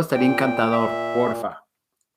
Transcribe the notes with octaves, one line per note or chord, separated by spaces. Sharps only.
A#2 G5
E5